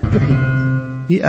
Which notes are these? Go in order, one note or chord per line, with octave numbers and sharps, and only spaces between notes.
G2
A2
B2
C3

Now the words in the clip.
جحدت. في